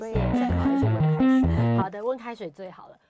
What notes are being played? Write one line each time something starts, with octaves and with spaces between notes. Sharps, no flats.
B1
B3
F2
C#4
A2
D#3
C4
E2
A#2